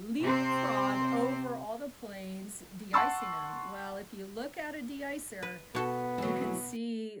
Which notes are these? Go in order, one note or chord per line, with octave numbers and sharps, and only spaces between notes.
C3 C4 C5
F#5 A5 C6 C#6 E6 A6
B4
B2 B3 F#4 A4
E3 F#3